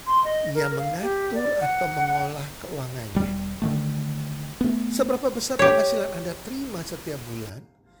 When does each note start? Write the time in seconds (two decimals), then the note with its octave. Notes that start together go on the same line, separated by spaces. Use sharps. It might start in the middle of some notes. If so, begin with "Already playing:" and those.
0.07 C6
0.25 D#5
0.55 A#4
0.78 F5
1.02 G4
1.34 D5
1.61 F#5
3.15 E1 G3
3.62 D3 D#3 A3
4.61 A3 B3
5.59 G4 C#5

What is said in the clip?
ia mengatur atau mengolah keuangannya. Seberapa besar penghasilan Anda terima setiap bulan,